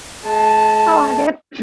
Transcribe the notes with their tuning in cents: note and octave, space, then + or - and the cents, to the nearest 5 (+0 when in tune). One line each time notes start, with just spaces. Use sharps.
G#3 +45 A5 +0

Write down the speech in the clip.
Vader,